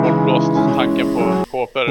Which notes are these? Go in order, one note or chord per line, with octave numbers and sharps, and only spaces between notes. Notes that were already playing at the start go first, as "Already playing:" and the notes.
Already playing: C#3 E3 G#3 D#4
G#3 C#4 E4 G#4
F#3 C#4 G#4